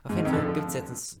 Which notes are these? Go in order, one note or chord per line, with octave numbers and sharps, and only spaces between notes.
G#2
D#3
F2
D3
F3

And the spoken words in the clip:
Auf jeden Fall gibt es jetzt ein,